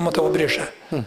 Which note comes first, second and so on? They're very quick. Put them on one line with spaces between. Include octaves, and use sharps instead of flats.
C5 D#4 A#4 F#4 D5